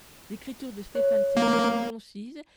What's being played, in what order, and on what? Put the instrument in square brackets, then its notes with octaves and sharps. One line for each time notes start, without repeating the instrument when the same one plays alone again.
[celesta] C#5
[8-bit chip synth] A#3